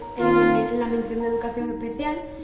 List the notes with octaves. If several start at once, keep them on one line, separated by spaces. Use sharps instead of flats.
D#3 C4 F4